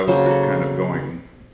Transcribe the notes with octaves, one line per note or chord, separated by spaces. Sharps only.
C#3 F#3 A#3 C5
F#4 A4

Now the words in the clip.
I was kind of going